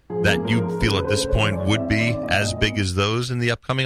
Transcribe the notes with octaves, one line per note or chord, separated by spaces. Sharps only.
F3 G#4
A#3
F3 A#4
G#2
C#3 B4
A3 B4
C5
C#3
C#5
E3
G#3 D5
C4
E5
D#3
D5
C4
A#2 D#5
A#2
B3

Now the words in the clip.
that you feel at this point would be as big as those in the upcoming